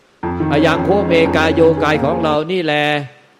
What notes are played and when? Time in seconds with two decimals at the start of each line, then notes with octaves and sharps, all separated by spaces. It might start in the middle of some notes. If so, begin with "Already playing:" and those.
0.23 F2
0.40 D#3
0.57 C#4
0.74 F2
0.91 G#3
1.09 C#4
1.26 F2
1.43 C#4
1.60 D#3
1.77 G#4
1.94 A#3
2.12 G#4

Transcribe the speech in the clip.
อายังโคเมกายโยกายของเรานี่แหละ